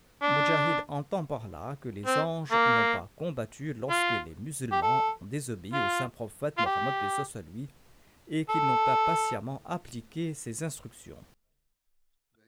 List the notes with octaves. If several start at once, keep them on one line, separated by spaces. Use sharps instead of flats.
D4
C4
A#3
F4
G4
A4
F4
F4
G4
A4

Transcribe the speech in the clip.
Mujahid entend par là que les anges n'ont pas combattu lorsque les musulmans ont désobéi au saint prophète Mohammed lui et qu'ils n'ont pas patiemment appliqué ses instructions.